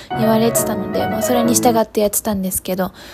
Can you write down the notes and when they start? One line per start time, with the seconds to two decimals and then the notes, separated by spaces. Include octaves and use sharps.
0.10 C#2 B2 F#3 F#5
0.22 D#5
0.33 E5
0.44 C#5
0.55 G#2 F#3 A3 D#5
0.93 E5
1.00 G#2 F#3 A3 F#5
1.11 E5
1.22 D#5
1.33 C#5
1.44 A2 E3 A3 E5